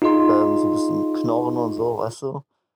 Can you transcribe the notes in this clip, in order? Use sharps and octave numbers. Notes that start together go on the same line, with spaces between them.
D#4 F4 G#4 D#5 C6